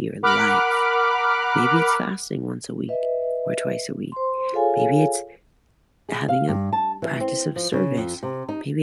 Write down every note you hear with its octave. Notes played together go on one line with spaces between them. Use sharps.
A#4 F#5 B5 D6 F6 F#6
B4 D#5 E5
C5 C6
F4 G#4 A4 C#5 F5 G#5
G#4
F5
G2
A5
E3
C4
F3
C#3
F2
C3
D#4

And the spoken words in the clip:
your life. Maybe it's fasting once a week or twice a week. Maybe it's having a practice of service. Maybe